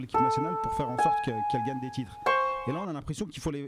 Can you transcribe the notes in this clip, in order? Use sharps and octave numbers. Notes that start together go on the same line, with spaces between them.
A4
G#5
C5 C#6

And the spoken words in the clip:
l'équipe nationale pour faire en sorte que- qu'elle gagne des titres. Et là on a l'impression qu'il faut